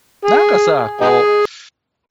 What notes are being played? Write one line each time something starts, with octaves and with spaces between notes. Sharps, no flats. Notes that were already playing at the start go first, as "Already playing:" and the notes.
G#4
D#4 G#4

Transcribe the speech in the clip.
なんかさ、こ